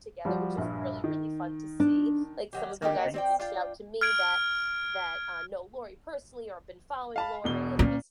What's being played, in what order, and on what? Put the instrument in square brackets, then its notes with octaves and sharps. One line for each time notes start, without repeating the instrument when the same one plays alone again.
[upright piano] F3 G3 F#4
A#1 G2
D#3
[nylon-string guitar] D4
[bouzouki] D#3 F#3 G4
A#3 D4 D#4 G4
C4 D5 G5
D4 F4 G5
[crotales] F6 G#6 D7
[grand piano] F5 A5 B5
E1 B2 G7
[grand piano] A#2 [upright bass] C#4